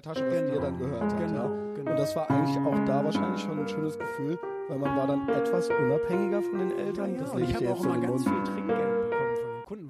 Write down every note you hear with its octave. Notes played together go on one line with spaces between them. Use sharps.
C4
F2
G#3
G#4
D#4
C#3
G#3
G2
A#3
A#4
G4
C#4
A#3
A#4
F4
G4
C4
F4
C#4
G2
A#3
A#4